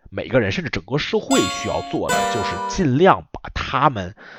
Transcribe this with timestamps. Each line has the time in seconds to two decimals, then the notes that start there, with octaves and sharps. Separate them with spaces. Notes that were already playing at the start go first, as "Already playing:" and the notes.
1.31 C#4 F5
2.09 G3 A#3 B4 A5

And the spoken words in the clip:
每个人甚至整个社会需要做的，就是尽量把他们